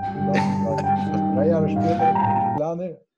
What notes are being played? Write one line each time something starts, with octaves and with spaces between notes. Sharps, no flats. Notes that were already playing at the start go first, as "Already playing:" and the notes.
Already playing: G2 G5
D3 G3
G2 A5
D3 G3
G2 G5
D#3 G3
G2
D#3 G3
A#2 F5
G3 G5
A#5
A#2 A5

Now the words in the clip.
das und das. drei Jahre später, ich plane